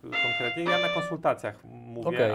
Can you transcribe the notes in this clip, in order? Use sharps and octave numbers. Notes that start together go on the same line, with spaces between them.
F5
D5